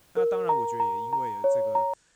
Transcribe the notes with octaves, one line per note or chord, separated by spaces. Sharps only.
A#4
A#5
A#5
A#5
C#5
A#5